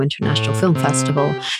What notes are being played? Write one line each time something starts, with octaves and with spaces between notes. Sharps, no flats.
A2
C3
G4